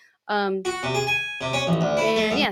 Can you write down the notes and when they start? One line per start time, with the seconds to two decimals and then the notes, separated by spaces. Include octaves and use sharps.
0.65 F#4
0.83 C3
0.95 G#4
1.07 G#5
1.41 C3
1.53 C#4
1.67 A1
1.81 D2
1.97 E4
2.16 A3
2.31 G#2